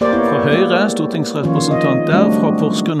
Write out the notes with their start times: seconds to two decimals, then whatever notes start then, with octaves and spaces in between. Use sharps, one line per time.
0.01 A#3 G4 A#4 C5 D5
0.12 B3 E4 C#5
0.50 G#3 A#3 G4
1.43 D#3 F3 C#4 F4 C#5
1.71 D#5
2.12 F#3 G3 A3 C4 D4 F#4